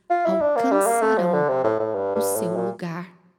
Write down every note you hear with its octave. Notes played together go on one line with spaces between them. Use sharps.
F4
E4
D4
A#3
G3
A#3
A3
F3
D3
C3
A2
A2
G2
G2
A2
A#2